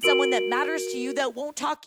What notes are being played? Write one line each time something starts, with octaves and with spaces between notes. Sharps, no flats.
F#4 A#4 D7 F#7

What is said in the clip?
someone that matters to you that won't talk